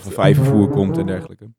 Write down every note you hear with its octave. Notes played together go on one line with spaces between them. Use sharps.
D3
C3
C#3
D3
D#3
E3